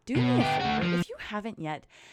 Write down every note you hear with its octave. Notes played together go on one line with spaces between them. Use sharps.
B2
B3 G4
A3 F#4
F3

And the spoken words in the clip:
Do me a favor if you haven't yet